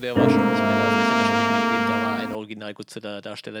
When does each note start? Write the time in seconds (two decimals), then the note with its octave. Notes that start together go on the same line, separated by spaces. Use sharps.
0.16 G#2 C3 A3 A#3 C4 D4 A#4